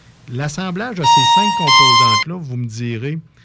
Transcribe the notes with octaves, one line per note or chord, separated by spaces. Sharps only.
A#5
C6